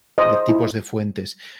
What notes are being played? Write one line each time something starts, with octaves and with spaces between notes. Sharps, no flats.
C5 D#5
C5
E4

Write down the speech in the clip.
de tipos de fuentes.